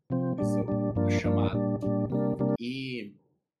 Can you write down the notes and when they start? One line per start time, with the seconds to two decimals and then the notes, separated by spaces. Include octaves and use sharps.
0.10 C3 F3 C4
0.38 A#2 G3 D4
0.68 A#2 G3 D4
0.95 G2 F3 A#3 D4
1.24 G2 F3 A#3 D4
1.53 A#2 G3 D4
1.82 A#2 G3 D4
2.10 C3 G3 A#3 D4
2.39 C3 G3 A#3 D4